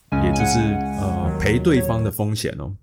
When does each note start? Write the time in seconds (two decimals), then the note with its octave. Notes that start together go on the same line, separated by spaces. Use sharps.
0.12 C#2 C#3 G#3 C#4 G#5
0.33 G#5
0.39 F#5
1.22 D#2 D#3 F#3
1.76 C#5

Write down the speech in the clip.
也就是呃赔对方的风险哦。